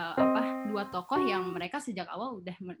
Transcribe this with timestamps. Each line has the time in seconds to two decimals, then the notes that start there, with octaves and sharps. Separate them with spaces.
0.17 C4 D#5
1.16 F#4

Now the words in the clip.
apa dua tokoh yang mereka sejak awal udah